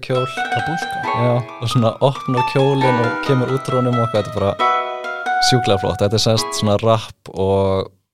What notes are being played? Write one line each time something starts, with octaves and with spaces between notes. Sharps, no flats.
E5
F#5
G5
F#5
G5
G5
E4 G#4 C#5 A5
D6
D#6
D6
A5
G#5
D#4 G4 B4 D5 A5
F5
D#5
E5
E5
E5
D#5
D#5
F#4 B4 D#5 E5
F5
F#5
E4 G#4 C#5